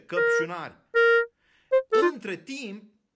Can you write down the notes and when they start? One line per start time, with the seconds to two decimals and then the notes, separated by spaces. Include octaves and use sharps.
0.17 A#4
0.95 A#4
1.72 C5
1.93 A4
2.02 F4